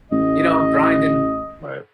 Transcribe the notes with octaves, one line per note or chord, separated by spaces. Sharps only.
A1 D#5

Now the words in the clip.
you know, grinding, right.